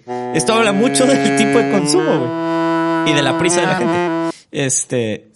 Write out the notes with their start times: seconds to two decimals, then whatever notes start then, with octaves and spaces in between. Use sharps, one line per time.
0.08 B2
0.65 C#3
1.79 D3
1.98 D#3
2.18 E3
3.50 F3
3.65 F#3
3.79 F3
3.85 E3
3.92 F3
4.07 E3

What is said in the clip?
Esto habla mucho del tipo de consumo, güey. Y de la prisa de la gente. Este.